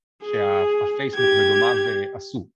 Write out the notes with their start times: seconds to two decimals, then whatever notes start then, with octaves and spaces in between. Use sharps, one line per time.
0.23 G#4
1.15 G4 G#6